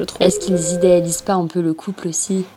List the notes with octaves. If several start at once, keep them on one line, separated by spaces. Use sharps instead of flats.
B4
G#4
F4
C5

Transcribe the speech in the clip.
trouve. Est-ce qu'ils idéalisent pas un peu le couple aussi?